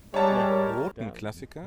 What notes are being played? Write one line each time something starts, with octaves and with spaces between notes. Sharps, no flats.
G3 G#3 C#5 A5
A#4